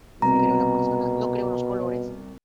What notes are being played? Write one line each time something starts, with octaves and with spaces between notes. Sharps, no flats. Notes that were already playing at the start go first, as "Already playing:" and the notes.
C2 B2 A#5